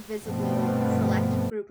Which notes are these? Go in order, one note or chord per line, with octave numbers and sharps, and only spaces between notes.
G2 B2 F3 A3 B3 C4